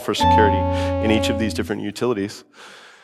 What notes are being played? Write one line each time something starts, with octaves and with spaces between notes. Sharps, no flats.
F2 B3 C#4 A5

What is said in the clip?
for security in each of these different utilities.